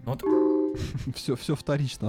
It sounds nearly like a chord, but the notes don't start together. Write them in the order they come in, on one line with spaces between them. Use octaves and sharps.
G4 D#4 F#4 C5